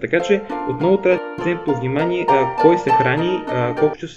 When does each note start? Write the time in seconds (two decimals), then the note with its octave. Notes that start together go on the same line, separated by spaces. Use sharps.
0.19 A4 C5 F5
0.49 D4 F4 A#4 F5
0.80 A#4 F5 A#5
1.09 D4 F4 A#4 D5
1.38 F4 A4 D5
1.68 A#4 F5 A#5
1.99 A#4 D#5 A#5
2.28 G4 D5 F5 A#5
2.58 A#4 D5 A5
2.88 A4 D5 A5
3.17 D#4 A#4 D#5
3.47 D4 A4 D#5
3.77 G4 A#4 D5